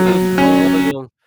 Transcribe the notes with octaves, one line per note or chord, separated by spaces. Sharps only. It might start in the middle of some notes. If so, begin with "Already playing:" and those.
Already playing: F#3
C#4